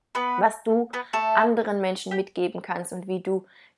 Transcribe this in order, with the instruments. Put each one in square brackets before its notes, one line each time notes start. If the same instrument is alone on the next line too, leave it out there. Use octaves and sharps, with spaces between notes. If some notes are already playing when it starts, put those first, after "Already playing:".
[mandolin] B3 B4
B3 B4
A3 A4
G4 G5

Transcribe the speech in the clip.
was du anderen Menschen mitgeben kannst und wie du